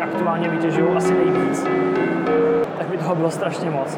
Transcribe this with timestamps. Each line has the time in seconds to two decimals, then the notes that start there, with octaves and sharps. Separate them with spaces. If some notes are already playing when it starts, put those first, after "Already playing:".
Already playing: G#3 E4
0.15 G#3
0.44 E4
0.75 F3 F#4
1.05 C#4 F#4
1.35 C#4 G4
1.65 C#4 F#4
1.95 E4 G4
2.27 C#4 A#4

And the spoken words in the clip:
aktuálně vytěžují asi nejvíc, tak by toho bylo strašně moc.